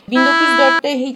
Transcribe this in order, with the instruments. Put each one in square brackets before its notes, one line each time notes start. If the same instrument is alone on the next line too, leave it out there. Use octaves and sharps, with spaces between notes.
[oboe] E4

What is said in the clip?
1904'te H.G.